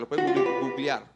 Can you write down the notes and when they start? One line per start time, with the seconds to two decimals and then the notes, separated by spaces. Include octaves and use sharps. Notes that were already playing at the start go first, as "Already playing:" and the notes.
0.18 F#4
0.27 F4
0.37 G4
0.46 B4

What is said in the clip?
lo pueden googlear.